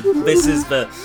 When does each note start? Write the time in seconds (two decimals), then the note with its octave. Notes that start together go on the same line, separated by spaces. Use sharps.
0.04 G4
0.13 D4
0.23 A4
0.32 F4
0.42 D4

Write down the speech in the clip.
this is the